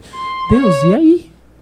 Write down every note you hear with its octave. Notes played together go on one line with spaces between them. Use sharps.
C6
C#5